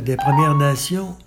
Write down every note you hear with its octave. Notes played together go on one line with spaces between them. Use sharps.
G5
G#5
A#5
C#6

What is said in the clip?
des Premières Nations